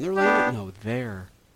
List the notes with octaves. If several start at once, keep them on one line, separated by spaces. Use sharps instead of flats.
B3 D4 G4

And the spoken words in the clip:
They're laying right. No, they're